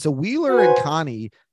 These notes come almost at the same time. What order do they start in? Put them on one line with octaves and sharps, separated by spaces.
F#4 B4 G#5 C5